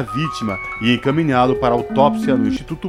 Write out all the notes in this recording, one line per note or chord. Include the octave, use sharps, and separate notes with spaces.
D#6
C#6
C#7
E6
A#5
G#4
F5
A3
C4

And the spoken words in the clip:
vítima e encaminhá-lo para autópsia no Instituto